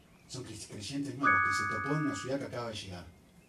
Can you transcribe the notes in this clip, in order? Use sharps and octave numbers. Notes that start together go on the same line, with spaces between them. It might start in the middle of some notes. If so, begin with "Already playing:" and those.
D6 D#6 F#6 G#6 C#7